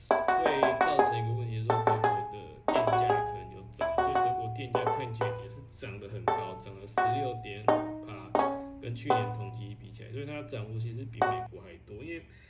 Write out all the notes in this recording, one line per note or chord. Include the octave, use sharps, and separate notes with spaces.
E4
F#4
D#4
E4
F#4
G#4
A4
A4
G#4
D#4
E4
E4
F#4
G#4
E4
F#4
F#4
B4
A4
B4
A4
F#4
D#4
D#4
C#4
B3
F#4